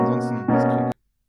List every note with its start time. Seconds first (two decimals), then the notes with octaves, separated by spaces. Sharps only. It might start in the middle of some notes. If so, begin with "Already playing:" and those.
Already playing: B2 A#3 C#4 F#4
0.48 B2 A#3 C#4